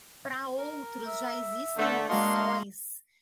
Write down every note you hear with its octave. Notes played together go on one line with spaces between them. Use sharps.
A#4
E5
D3 A3 B3
G#3 A#3 D4 F#4 D#5 F5 C6 C#6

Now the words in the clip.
Para outros, já existem opções